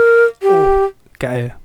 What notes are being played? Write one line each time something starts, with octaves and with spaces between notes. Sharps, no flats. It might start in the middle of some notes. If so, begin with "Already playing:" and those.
Already playing: A#4
G4